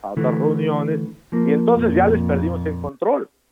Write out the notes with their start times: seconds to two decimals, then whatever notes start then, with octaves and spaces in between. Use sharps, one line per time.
0.17 D3 E3 A3
1.32 F3 A#3
1.74 F2 A#2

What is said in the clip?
a otras reuniones, y entonces ya les perdimos el control.